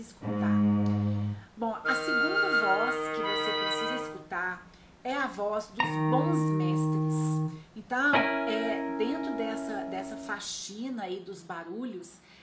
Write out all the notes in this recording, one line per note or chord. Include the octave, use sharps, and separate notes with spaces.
G#2
D#3 F6
B5
D#3 A#5
C#4 E4 A#4 G#5